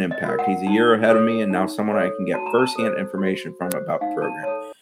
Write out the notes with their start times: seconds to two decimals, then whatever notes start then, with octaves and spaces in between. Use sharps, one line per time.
0.11 D#5
0.25 F4 A#4
0.39 F#5
0.67 D#4 A5
1.09 A4 C#5
1.50 D#4
1.92 A4 C#5
2.34 F#4 A5
2.46 A#5
2.58 A5
2.76 A4 C5
3.18 F#4
3.59 A4 C5
4.01 D#4 F5
4.22 A5
4.43 A4 C#5 A5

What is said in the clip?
impact. He's a year ahead of me, and now someone I can get firsthand information from about the program.